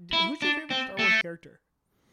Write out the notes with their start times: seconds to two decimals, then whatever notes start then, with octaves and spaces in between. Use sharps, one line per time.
0.13 E4
0.42 D4
0.70 C4
0.99 A3